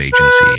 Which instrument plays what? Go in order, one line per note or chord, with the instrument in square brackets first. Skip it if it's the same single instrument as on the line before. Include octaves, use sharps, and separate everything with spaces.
[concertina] B4